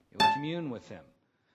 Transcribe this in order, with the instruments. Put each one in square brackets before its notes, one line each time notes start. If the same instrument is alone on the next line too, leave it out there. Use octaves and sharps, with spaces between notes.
[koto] A5